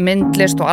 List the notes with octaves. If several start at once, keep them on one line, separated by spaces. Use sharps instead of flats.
D#3 A#3 C#4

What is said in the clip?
myndlist og